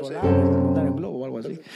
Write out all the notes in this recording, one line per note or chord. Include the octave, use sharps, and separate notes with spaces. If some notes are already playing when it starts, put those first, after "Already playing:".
F#2 C3 C4 C#4 A4